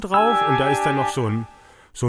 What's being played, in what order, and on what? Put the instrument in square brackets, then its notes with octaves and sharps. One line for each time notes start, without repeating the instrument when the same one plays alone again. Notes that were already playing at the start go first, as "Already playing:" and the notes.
[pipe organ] D4 G4 [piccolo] G#5 [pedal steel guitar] E6